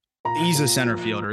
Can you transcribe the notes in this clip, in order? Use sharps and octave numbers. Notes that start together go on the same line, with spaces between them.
A#2 A#5
A#2
F3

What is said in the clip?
He's a center fielder.